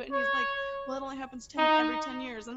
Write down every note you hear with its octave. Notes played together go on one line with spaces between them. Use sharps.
C#5
D#4